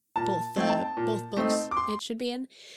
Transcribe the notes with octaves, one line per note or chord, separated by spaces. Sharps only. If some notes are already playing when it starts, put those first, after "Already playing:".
A#2 A5
A3 C4 D#4 G5
A5
A#2
A3 C4 D#4
D6
C6